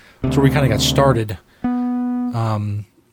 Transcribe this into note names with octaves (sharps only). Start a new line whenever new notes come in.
D2 C3
B3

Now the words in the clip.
So we kind of got started. Um,